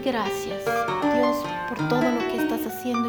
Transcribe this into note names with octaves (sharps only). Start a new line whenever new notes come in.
A#3
F#3
D4
F3
D#3
E4
D#4